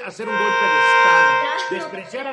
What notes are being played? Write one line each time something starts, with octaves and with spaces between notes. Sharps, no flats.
A#4 C5